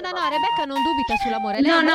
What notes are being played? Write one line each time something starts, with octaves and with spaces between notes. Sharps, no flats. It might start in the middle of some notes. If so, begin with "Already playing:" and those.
C6
A#5
A#5
G#5
G5